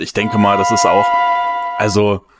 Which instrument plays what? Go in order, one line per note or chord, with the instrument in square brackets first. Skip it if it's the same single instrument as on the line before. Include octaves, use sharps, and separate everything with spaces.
[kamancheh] F5 B5